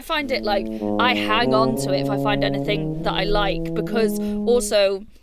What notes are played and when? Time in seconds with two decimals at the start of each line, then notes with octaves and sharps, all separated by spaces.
0.17 A2
0.79 G#2
1.10 G#2
1.41 C3
1.72 C#3
2.65 D#3
2.95 E3
3.88 G#3